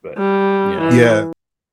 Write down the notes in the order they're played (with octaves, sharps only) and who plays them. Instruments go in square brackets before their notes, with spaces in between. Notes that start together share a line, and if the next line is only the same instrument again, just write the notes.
[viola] G3
E3